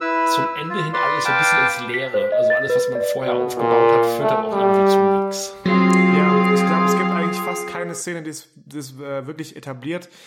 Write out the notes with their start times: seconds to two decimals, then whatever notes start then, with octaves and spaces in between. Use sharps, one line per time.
0.01 E4 B4 E6
0.70 F4
0.93 B4 D5 C6
1.25 B4 F5 G5 A5 D6
1.94 B6
2.14 C5
2.32 D#5
2.50 A6
2.70 B4
2.95 D5
3.25 B2
3.57 A#2
4.20 A3
4.52 G3
5.65 F#3 C4 F4 G#4 F5